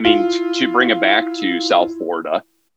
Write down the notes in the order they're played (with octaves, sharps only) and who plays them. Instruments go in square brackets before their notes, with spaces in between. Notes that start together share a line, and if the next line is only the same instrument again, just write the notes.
[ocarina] E4 [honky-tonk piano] F4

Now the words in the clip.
mean, to bring it back to South Florida,